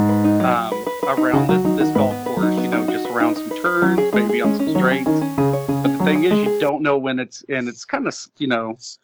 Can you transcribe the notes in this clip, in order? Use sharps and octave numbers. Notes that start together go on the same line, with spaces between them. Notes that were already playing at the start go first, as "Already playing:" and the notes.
Already playing: G#2
B4
D#4
F#3
F#3
B4
B4
B4
D#4
C#3 F#4
F#3 F#4
F#3 D#4
D#3 F#4
G#2 B4
B3
B4
F#3
D#4
B3
D#4
F#4
B4
D#4
D#4
B4
B4
F#3 C#4
G#4
G#3 G#4
G#4
G#3 C#4
C#4
D#3
F#3 C#5
C#4
D#3 C#4
C#4
C#3 G#4
C#5
C#3 G#4
C#4
F#3 C#5
G#4
G#3 G#4
G#4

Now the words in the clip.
um, around this, this golf course, you know, just around some turns, maybe on some straights. But the thing is, you don't know when it's, and it's kind of, you know,